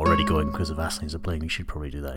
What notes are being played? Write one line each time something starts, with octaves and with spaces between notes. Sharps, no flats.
G#3 C#5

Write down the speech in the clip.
already going because the Vaselines are playing, you should probably do that